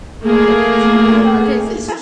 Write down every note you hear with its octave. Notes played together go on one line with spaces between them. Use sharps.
A3 A#3 G#4